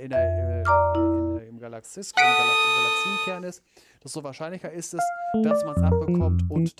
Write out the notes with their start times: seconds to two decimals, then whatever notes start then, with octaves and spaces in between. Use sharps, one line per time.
0.13 F2 E5
0.65 D5 A#5 D6 F6
0.95 E4
2.17 A4 F#5 D#6 B6 D7
4.99 F5
5.34 A3
5.51 D5
5.77 F2
5.92 A#4
6.08 F3
6.21 F2
6.56 E3